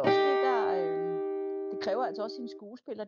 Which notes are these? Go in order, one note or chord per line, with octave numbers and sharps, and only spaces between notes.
D#4 G4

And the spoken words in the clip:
også det, der, øh, det kræver altså også sine skuespillere,